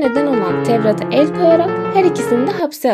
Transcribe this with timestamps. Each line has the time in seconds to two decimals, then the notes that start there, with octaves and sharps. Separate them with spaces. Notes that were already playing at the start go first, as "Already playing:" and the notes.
0.04 A#4
0.16 E3 A4
0.33 E3 A4
0.50 C#3
0.67 E3
0.84 F3
1.00 F3
1.17 F3 G#4
1.34 F3 G#4
1.51 A#2 A4
1.68 F#3 A4
1.84 F3 A4
2.02 C#3 G#4
2.18 C#3 A#4
2.27 A4
2.35 F#3 G#4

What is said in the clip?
neden olan Tevrat'a el koyarak her ikisini de hapse